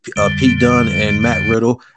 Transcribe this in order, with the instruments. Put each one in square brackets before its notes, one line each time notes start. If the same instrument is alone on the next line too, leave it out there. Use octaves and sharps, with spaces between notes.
[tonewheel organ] F2 D3 G3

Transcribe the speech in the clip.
uh, Pete Dunne and Matt Riddle,